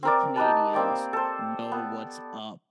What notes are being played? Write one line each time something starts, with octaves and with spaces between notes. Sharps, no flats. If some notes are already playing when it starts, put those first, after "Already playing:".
C4 A#4 D5
D#4 G4 B4 A5
A#3 C4 D5 G5
A4 C5
B3